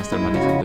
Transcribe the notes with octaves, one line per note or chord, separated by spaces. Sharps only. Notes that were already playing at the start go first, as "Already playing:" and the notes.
Already playing: G#3
E4
C#3 F#4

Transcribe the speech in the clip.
a estar manejando